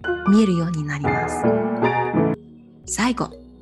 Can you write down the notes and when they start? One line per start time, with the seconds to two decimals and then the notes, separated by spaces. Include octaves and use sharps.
0.04 F4 F#6
0.26 D6
1.04 B1 E2 G#4 A6 C7
1.43 A#2 G3 A3
1.82 B2 G#4 G#5 A#5 A6 D7
2.13 G#2 C#3 E3 A3